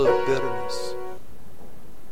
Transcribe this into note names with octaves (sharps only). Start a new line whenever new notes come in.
F#4 A#4 B4 C#5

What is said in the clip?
of bitterness,